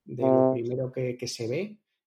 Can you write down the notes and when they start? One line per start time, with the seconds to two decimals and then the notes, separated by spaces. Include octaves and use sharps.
0.21 C3